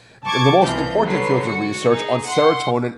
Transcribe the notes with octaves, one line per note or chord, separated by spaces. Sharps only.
A5 C#6 D6 G#6
C2 C3 E3 F3 G6
D3 F#3 G3 B4 C7
F#4 C#7
D#4 G#4
F#5 C6